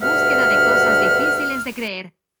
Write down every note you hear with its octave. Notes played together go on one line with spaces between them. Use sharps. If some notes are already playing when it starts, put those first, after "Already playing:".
D2 G2 B2 E5 F#5 F6